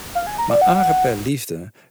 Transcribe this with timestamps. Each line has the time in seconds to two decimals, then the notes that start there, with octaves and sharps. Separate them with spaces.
0.15 F5
0.27 G#5
0.38 A#5
0.50 D5
0.62 F#5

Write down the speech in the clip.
Maar agape liefde